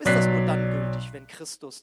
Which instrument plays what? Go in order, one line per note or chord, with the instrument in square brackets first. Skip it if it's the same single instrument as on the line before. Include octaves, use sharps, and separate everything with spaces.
[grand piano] B1 F#3 D5 F#6 B6 C7